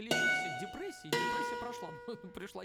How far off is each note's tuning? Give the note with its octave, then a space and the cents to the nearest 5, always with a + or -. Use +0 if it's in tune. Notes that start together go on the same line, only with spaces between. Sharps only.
F#5 +5
B4 -40